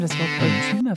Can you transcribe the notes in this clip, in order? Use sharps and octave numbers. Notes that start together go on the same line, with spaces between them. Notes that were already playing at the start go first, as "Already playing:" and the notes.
Already playing: B3
D3
D3 C4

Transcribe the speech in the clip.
das Wort mhm. eutyme